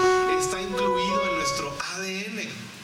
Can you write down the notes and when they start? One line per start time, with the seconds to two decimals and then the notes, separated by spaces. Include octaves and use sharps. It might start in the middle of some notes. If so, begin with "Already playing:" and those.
Already playing: F#4
0.72 B4
1.10 C#5